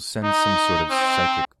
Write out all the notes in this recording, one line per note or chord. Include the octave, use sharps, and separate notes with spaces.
D#4
C4